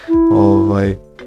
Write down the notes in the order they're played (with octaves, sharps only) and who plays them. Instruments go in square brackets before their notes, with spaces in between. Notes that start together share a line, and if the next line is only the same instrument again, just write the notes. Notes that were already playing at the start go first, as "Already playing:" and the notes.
[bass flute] E4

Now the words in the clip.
ovaj,